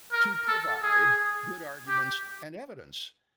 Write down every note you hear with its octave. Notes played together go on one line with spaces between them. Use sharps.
A#4
A4
G#4
G4